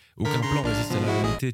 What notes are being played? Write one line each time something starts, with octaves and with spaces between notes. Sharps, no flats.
D3 A#4 B6
C#3 A#5 C6
A#1 D4 F6
B2 F3
G#3 E4 F#4
A1 G#4 D#5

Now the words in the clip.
aucun plan résiste à la réalité.